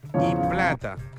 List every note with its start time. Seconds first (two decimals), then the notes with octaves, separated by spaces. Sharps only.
0.14 E2 C#3 F3 C#5
0.59 C3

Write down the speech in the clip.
y plata.